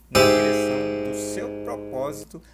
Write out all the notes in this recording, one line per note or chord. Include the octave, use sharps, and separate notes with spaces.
G#2 G#3 G4 E5